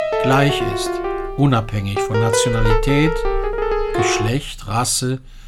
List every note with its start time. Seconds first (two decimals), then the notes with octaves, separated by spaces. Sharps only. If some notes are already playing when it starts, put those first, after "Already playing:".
Already playing: D#5 E5
0.12 A4
0.31 G#4
0.49 F#4
0.60 F4
0.72 F#4
0.86 F4
1.04 G4
1.96 G4
2.14 A#4
2.33 B4
2.65 A#4
2.70 A4
2.89 A4
3.06 A#4
3.25 G4
3.44 G#4
3.53 A#4
3.58 G#4
3.62 A4
3.71 G#4
3.95 F4
3.99 F#4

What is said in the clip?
gleich ist, unabhängig von Nationalität, Geschlecht, Rasse,